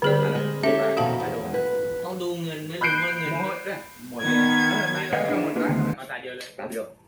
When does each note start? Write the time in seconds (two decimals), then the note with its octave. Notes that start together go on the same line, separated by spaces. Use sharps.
0.02 D3 G3 C4 G4 G#4 D5
0.35 G#3 C4
0.63 C#4 G4 A4 C#5 E5
0.97 F2 B2 D#3 F#4 F5 A5
1.20 E2
1.54 B4
2.81 B5 F#6 G6 C7 D7
4.21 D#3 B3 G#6
5.13 B4 D#5 F5 F#5
5.29 D4 E4 G#4 B4 C5 D5
5.56 A#3 B3 D4 E4 F4 B4
5.68 D2 D#3 A3 B3 C5